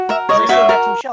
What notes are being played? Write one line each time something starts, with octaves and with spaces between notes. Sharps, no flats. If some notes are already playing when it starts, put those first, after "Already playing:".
Already playing: F#4
A#4 E5
C#5 D#5
F#4 E5
A#4